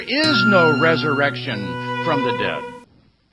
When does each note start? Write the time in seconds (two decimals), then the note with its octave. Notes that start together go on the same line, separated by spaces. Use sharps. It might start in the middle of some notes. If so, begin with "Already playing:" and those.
0.24 B2 F6
1.56 B4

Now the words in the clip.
is no resurrection from the dead?